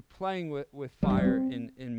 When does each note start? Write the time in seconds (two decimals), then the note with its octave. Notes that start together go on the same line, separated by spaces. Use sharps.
1.03 G3
1.10 G2
1.17 G3
1.25 C4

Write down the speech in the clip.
playing with, with fire in, in